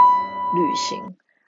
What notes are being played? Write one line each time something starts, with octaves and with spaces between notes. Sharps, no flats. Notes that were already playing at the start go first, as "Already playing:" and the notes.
Already playing: B5